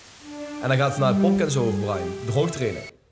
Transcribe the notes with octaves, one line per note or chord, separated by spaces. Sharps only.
D4
G5
G3
G#4
G4
E5
C#7